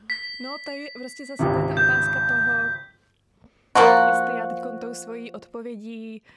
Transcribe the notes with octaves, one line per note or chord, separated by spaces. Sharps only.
B6
G#1 C#2 C3
G6
F3 A#3 F4 F#4